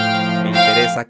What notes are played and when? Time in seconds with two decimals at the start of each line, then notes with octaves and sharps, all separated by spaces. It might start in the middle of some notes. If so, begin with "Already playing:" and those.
Already playing: A2 F3 F5 G5
0.53 F5 G5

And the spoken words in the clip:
me interesa